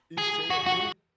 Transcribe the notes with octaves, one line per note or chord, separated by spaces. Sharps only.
G#4
F#4
F#4